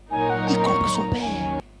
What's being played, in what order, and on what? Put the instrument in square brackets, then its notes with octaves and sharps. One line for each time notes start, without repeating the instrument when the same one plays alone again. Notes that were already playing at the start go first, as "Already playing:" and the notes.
[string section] A#2 F#3 D#4 A#4 C#5 [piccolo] G#5
[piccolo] F#5
A#5
A#5
C#6
A#5
[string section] D#2 D#3 F#3 C#4 [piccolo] G#5